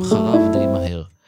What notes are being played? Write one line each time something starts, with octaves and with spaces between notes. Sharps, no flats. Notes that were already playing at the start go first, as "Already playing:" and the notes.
Already playing: F#3
A3
E4
C4